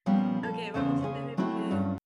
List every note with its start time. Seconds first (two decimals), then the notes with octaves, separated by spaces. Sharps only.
0.06 A#2 F3 G3 B3 C#4
0.43 A4
0.74 E2 C#3 B3 C#4 C5
1.01 C#3 C#4 G#4
1.37 F#3 A3 C4 E4 F#4
1.71 G2 C#4 F#4